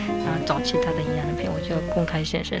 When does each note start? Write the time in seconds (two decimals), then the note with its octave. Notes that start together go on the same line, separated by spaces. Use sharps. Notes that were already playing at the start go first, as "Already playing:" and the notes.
Already playing: G#3
0.08 F4
0.24 C#3
0.41 D#4
0.57 B3
0.74 B4
0.90 D#3
1.06 B3
1.23 F4
1.39 C#4
1.55 F3
1.72 F3
1.88 D#5
2.04 A#4